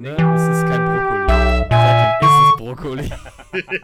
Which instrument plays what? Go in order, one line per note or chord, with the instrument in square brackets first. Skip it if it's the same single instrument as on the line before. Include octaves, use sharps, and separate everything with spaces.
[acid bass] E3 [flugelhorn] G4
[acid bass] B1 [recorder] E5
[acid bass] A#2 [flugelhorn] E5 [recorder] G#5
[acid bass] D3 [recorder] C#6